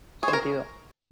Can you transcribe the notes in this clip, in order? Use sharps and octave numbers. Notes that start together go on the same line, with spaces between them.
G#4 C#5
C5
A#4